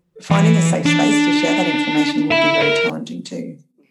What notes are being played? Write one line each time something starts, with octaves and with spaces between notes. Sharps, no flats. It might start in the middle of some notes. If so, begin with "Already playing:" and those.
E3
D4
E5 B5
A#4